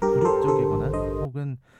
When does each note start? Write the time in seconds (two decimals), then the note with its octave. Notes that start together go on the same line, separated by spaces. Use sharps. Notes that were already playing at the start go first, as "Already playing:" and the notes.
0.02 G2 G4 A#4
0.21 A#4
0.25 G3 A4 C5
0.48 D3 A4 C5
0.72 A1
0.93 G2 C5 D#5